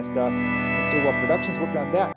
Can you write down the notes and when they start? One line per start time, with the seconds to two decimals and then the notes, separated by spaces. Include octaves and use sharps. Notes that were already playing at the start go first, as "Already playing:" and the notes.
Already playing: E2 B2 G3 B3 D4
0.29 E5
1.54 G2 E3 G3 D4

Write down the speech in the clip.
of stuff. And so while production's working on that,